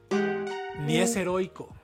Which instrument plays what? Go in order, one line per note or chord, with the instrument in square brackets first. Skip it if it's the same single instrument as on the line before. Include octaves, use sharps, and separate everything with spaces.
[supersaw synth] E2 G#3 F#5 [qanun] G4
[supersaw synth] F#5 A#5
[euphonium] A#3